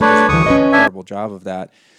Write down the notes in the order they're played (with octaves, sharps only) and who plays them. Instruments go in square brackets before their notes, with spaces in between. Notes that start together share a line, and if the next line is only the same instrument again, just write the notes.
[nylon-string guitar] A3 [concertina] D4 B4 C#5
[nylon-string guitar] D2 E3 [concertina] C#6 D#6
[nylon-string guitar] C#4 B4 D#5
[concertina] D4 E5 G#5